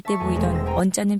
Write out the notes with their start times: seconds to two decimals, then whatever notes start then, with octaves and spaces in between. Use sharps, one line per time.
0.05 E5 A5 C#6
0.20 E2 A3 G#5
0.34 E1 G#3 C4
0.53 C5 E6 A#6
0.66 G5 G#5 A#5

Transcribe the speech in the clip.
때 보이던 언짢은